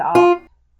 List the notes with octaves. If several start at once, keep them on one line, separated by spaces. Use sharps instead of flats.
F4